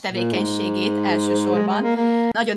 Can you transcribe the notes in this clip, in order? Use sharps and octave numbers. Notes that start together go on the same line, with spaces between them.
A#2
G#2
G#3
G#3
A#3
A#3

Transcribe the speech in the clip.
tevékenységét elsősorban. Nagyon